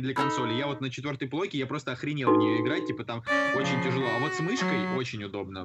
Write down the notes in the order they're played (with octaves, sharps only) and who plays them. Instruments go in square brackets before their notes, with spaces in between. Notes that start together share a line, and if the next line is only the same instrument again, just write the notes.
[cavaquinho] D#4 G#4 A4 B5
[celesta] D4 D#4 F#4 A4 B4 C6
[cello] C#4 D5
C#3 F3
F#4
F#3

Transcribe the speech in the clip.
для консоли. Я вот на четвертой плойке, я просто охренел в нее играть, типа там очень тяжело. А вот с мышкой очень удобно.